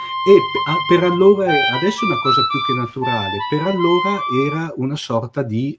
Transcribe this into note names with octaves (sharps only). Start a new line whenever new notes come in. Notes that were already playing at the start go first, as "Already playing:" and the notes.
Already playing: C6
G5
B5
D6
E6
D6
A5
B5
C6
D6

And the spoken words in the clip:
E per allora, adesso è una cosa più che naturale, per allora era una sorta di,